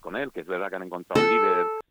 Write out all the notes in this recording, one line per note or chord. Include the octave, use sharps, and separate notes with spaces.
A4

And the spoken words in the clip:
con él, que es verdad que han encontrado un líder